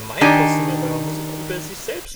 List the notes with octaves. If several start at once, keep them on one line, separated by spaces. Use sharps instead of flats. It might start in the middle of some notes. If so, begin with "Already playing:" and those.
D#3 D4 D#4 G4 G#5